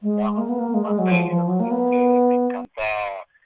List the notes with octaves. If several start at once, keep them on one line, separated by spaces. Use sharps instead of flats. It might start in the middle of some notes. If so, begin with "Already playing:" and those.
G#3
A#3
B3
A#3
G#3
G#3
F#3
F3
F3
F#3
A#3
B3